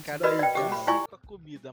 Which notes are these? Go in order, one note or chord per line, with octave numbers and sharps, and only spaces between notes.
F#4 A#4 B4 D5 D#5 B5
D5 G5
G4 D6
B5
E4 F4 D5 G#5 C#6